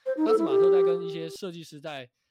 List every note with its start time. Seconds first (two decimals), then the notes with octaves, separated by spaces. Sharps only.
0.06 C5
0.17 D#4
0.28 A4
0.39 E4
0.49 G4